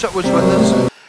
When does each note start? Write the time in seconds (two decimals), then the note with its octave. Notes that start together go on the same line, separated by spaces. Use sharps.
0.24 C3 G3 C4
0.40 F#2
0.56 A2
0.72 B2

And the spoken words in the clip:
that was with us.